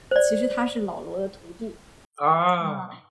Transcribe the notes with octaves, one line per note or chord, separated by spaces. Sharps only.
C5 D5